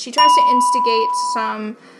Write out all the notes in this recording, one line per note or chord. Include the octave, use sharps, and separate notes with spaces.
B5